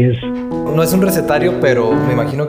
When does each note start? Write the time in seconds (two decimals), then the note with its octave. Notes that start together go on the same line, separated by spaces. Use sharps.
0.23 B3
0.51 E3
0.79 B3
1.07 E4
1.36 B2
1.63 B2
1.91 D3